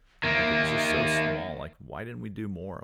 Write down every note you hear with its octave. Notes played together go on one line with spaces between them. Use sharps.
D#3 A#3 E5